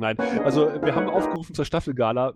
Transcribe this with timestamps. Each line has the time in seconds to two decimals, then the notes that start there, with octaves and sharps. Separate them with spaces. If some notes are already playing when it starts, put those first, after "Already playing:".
0.19 A#3 C#4 B4 C#5 F#5 G#5
0.37 D4 G#4 D#5
0.52 C4 F4
0.83 E4 G#4 B4 F5
0.96 A3 D#4 B4 C#5 F#5
1.15 D#4 F4 G4 G#4 A#4 B4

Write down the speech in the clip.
Nein. Also wir haben aufgerufen zur Staffelgala.